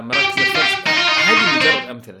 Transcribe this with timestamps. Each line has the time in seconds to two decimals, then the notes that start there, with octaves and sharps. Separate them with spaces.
0.14 G4
0.38 G4
0.56 F4
0.62 G4
0.87 D#4
0.97 F4
1.08 D#4
1.18 F4
1.28 D#4
1.37 F4
1.47 D#4
1.61 C4